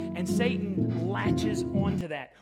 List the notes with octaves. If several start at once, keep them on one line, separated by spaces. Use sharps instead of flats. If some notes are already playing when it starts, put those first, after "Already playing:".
Already playing: F#2 D#3 F#3 A#3 E4
F#2 D#3 G#3 F4
A#2 F3 A3 C4
E2 C3 F3 A3 C4 F4
E4
F4
F2 D3 F#3 A#3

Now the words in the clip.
And Satan latches onto that.